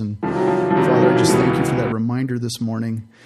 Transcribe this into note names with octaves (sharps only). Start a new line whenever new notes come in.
F2 C3 D#3 F3 G3
F#3
F3
F3
F2 C3 D#3 F#3 G3
F#3
F3
E3
C#2 B2 E3 G#3 B3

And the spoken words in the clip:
And Father, I just thank you for that reminder this morning.